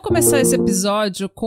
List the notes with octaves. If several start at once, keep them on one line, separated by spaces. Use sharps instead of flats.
A#2
A#3
F3
A#3